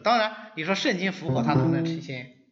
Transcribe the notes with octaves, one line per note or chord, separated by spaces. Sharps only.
C3
A#3
D#3
C3
E3